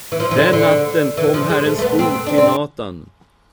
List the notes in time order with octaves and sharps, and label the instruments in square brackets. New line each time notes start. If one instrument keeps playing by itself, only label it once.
[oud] E3
F3
E3
D3
D3
E3
F3
G#3
A3
A3
B3
C4
D4
C4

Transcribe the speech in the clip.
den natten kom Herrens ord till Natan.